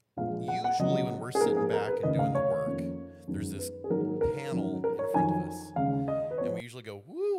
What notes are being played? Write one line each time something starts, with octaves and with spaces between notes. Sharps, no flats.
A#1 A#2 G#3 B3 F5
F#5
F#5
C#2 C#3 F#3 B3 D#5
G#4
G#2 F3 A#3 A#4
G#4
A#4
B4
F1 D#2 C#3 D#5
F5
C#5
F2 D#3 A#3 C#4
F#2 D#3 G#3 B3
B4
G#4
G#2 D#3 F#3 A#3 A#4
A#4
G#1 G#2 F#3 C#4
A#4
C#5
F2 D#3 F#3 G#5
D#2 C#3 G#3 C#4 F5
D#5
B4
F3 B3 C#5